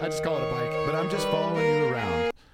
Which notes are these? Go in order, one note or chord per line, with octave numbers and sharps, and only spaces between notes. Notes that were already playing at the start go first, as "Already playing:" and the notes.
Already playing: D#3
C#5
C#5
G3 B4
A#3 A#4
G#4